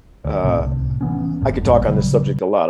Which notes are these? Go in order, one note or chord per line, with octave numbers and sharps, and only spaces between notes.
D2
D1 C2 A2 C3
E3 B3 C#4
F1 A#1 A2
D1 G#1 A#2 G3
C#3 F#3 G3